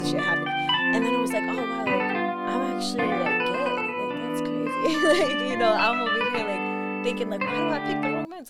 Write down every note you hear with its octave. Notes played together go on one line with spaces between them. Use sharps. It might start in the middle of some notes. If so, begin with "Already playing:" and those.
Already playing: D3 F3 B3 D4
D5
G5
B5
F3 C4 A5
B4
A4
G4
G3 B3 D4 B4
A4
G4
F4
F4
F3 B3 D4 F4
G4
A4
B4
C5
B4
A4
B4
E3 B3 D4
C5
D5
G3 D4 D5
F4
E5
E5
D5
B4
G3 B3 D4 A4
C5
D3 A3 D4 B4
G4
A4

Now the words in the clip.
of shit happened, and then I was like, oh wow, like I'm actually like gay. Like that's crazy. like you know, I'm over here like thinking like, why do I pick the romance?